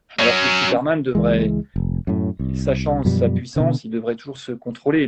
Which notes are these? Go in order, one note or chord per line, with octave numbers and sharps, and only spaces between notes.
F#3 C#4
C#2 E3 G#3
F1
F#2 A2
C2
F#2 B2 F3 G3
B2 D3